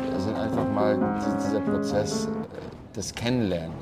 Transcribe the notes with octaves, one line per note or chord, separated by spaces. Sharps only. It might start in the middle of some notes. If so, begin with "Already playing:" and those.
Already playing: C4
F#2
C4
C4
F#3
G#2
C#4
C#4
G#3
D#2
A3